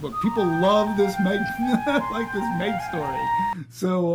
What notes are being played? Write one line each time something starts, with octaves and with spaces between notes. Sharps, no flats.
D#6
A#5
G5
G5
A#5
G5
F5
G5
G#5
G#5
A#5
C6
G5
G5
A#5
G5
F5
G#5
G5
A#5
A#5